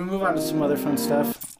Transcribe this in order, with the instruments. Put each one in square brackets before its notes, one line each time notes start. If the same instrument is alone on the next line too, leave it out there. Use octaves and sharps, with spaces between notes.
[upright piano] C3 F3 A#3 F4 [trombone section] D#3
[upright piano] C3 F3 A3 C4 [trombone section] G3
[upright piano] F2 C3 D#3 G3 D4 [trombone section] A#3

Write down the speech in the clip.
we move on to some other fun stuff?